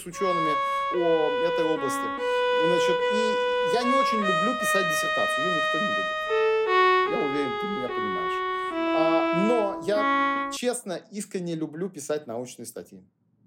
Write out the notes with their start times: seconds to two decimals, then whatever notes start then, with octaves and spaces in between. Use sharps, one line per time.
0.15 C#5
0.97 B4
1.79 C#4
2.20 B4
3.01 B4
3.83 C#5
4.24 D#5
4.64 D#5
6.28 A4
6.68 F#4
7.10 G#4
7.91 F#4
8.73 E4
9.95 C#4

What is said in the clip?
с учеными о этой области. Значит, и я не очень люблю писать диссертацию, ее никто не любит. Я уверен, ты меня понимаешь. А, но я честно, искренне люблю писать научные статьи.